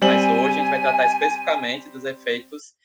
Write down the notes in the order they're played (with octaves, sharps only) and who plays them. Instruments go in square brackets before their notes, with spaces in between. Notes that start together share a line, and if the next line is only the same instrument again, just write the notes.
[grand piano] G3 C4 F#7 [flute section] G#5